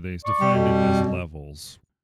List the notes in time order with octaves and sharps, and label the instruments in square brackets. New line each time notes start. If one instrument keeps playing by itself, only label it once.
[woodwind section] D5 C#6
[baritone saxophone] G3
[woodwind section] F2 B2